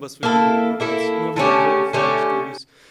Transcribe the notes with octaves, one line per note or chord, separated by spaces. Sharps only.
A#3 E4 A4
A#3 E4 A4
D3 A3 C#4 G4
D3 A3 C#4 G4